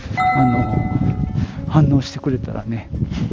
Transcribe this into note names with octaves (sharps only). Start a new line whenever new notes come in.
F#5 E6